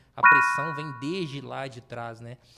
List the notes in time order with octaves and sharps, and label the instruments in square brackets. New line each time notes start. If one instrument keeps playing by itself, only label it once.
[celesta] B5 C#6 F6 F#6 A#6 D#7